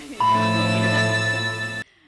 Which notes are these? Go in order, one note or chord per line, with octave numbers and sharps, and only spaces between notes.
A2 F3 A3 E4 B5 E6 A6